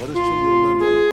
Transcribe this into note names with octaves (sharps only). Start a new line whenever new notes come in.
F4
G#4